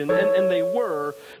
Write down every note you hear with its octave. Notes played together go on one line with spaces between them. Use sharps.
A4 C#5